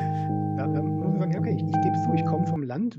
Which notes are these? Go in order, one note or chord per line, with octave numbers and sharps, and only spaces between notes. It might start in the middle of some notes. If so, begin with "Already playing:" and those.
Already playing: G#2 D#3 G5
G#2
D#3
E3
G#2
G#2 G5
E3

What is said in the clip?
Da, da muss man sagen, ja, okay, ich, ich gebe zu, ich komme vom Land,